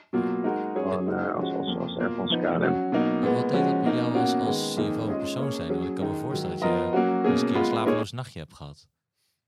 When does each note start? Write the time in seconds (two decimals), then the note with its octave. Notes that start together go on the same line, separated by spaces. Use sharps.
0.13 B2 F#3 A#3 F4
0.44 G#3 D#4 F#4 A#4
0.75 F#3 C#4 G#4 C#5
1.06 G#3 D#4 F#4
1.37 F3 G#3 C#4 F#4
1.67 F2 F3 A#3
1.99 B2 A#3 F4
2.30 F3 B3 D#4
2.61 F#3 C#4 F#4
2.92 B2 F#3 A#3 D#4
3.23 A#2 G#3 B3
3.53 F3 G#3 C#4 F#4
3.84 B2 A#3 D#4
4.14 B2 A#3 C#4 F#4
4.46 D#3 G#3 B3
4.77 F2 D#3 A#3 D#4 G#4
5.07 G#3 C#4 F4 G#4 D#5
5.38 A#3 C#4 G#4 C#5
5.69 F#3 C#4 G#4
6.00 G#2 D#3 G#3 D#4
6.31 G#2 D#3 F#3
6.62 F3 B3 F4 A#4 D#5
6.93 F#3 A#3 C#4 F#4
7.24 B2 A#3 C#4 G#4
7.54 G#3 B3 F4 B4
7.86 A#3 D#4 G#4 C#5